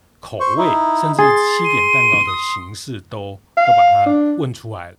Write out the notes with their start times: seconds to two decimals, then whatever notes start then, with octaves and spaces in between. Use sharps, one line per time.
0.40 C5 C#6
0.58 D#4 E4
1.19 G#4 C6 A6
1.64 D#7
2.27 D#6
3.57 F5
4.06 D4